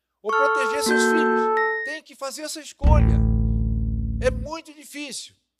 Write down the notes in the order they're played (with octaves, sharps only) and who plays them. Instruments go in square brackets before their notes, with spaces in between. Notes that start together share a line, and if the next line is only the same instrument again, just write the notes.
[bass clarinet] A4 [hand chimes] C#6 F6
[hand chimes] A#3 F#4 G6
A#6
[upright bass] A1 D2